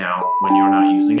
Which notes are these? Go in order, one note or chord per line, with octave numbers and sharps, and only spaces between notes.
A4 B5
A5
D4 G5
D4